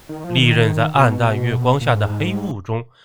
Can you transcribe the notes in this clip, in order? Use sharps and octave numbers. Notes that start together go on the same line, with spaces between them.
D#3
F3
D#3
B2
A#2
G#2
G#2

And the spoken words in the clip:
利刃在暗淡月光下的黑雾中